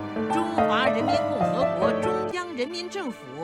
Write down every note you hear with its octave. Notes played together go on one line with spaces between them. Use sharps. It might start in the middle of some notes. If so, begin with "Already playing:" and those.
Already playing: G#2
A3
G5 A5
A3 D#5 F5
D5 E5
G#2
F5
D5 E5
F3 D#5 F5
D5 E5
A3 C#5 D#5
A4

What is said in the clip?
中华人民共和国中央人民政府